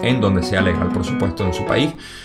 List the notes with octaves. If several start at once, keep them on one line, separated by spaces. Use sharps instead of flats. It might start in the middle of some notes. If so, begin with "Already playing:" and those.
Already playing: F#3
B2
B2
F#4
B2 G#3
B3
B2
B3
E4
A4
F#3
A4
E3
A4